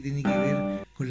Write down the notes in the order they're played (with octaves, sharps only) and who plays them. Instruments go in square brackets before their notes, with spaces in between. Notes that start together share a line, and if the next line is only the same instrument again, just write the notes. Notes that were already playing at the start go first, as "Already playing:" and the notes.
[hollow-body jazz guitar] G2 D4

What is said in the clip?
tiene que ver con